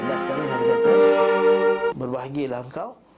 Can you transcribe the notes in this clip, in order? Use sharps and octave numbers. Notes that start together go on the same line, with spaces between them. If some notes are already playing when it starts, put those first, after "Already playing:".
Already playing: F3 G#3 C4 F4
A#4
G3 D4 A#4